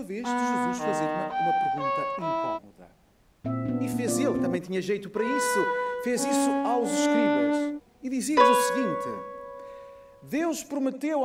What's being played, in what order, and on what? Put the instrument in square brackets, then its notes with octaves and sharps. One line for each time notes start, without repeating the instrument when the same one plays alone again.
[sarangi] B3
D#3
G5
C#5
E4
[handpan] A#2 C4 E5
B3 D4
A#3
B3 C4 F4 D5
B3 C4
[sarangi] B4
C#4
D4
[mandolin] B4 C#5